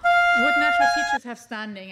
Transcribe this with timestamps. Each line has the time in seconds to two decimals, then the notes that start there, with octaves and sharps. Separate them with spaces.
0.05 F5
0.81 G#5